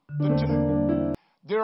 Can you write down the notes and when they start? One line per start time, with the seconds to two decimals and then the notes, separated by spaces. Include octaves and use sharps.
0.09 D3
0.20 D4
0.29 E2 A3 C4
0.49 E3 A#3 D4
0.69 G3 A#3 D4
0.88 E3 C4 E4